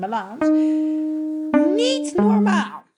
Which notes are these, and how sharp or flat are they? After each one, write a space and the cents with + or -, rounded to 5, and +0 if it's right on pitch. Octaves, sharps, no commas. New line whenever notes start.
D#4 -10
D4 +15
G#3 -25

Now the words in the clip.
Balans. Niet normaal.